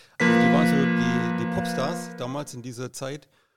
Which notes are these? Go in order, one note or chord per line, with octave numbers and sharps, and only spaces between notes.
F3 A#3 B4 B6